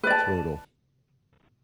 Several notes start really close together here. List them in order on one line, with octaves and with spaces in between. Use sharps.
B4 D5 A5